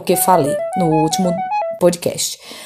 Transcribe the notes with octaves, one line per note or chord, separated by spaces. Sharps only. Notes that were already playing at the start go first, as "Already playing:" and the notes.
F#5
E5
D5
E5
F#5
G#5
F#5
E5
F#5
G#5
E5